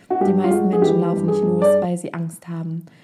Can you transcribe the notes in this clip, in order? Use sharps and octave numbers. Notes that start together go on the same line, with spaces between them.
F#4
G2 G4
F4
G#3 F#4
G#4
E3 G4
G2
G#4
G2
D5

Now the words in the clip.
Die meisten Menschen laufen nicht los, weil sie Angst haben,